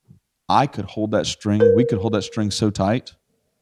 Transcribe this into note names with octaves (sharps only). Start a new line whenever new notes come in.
A#4 B4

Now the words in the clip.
i could hold that string we could hold that string so tight